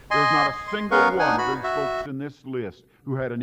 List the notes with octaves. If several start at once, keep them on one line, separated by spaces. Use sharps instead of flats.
D#5 G#5 C6
C6
B3 C#4 A#4 B4 F5 C#6
D4 D#4 F#5 G#5
F#4 B5
F#4 E5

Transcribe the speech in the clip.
There was not a single one of these folks in this list who had an